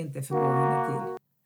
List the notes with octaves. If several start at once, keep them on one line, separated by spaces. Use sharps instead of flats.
A#3 F#4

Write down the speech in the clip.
inte förmå henne till.